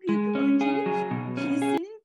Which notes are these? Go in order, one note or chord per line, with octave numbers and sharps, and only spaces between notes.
G#3
C#4
G#4
F#3
B2
C#4
G#4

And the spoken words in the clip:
büyük öncelik kilisenin